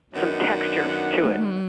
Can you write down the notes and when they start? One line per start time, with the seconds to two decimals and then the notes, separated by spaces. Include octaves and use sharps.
0.14 F#2 D#3 B3 D4 F#5